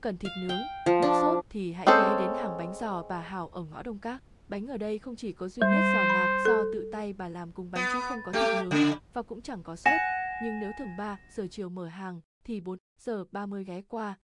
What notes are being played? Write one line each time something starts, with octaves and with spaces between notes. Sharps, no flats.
F5
G5
F3
D4
G#3 C4 C#4 A4 C5
G3 C5
B5
A4
B3
A3 G4
C#3
F#5 G#5 A#6 E7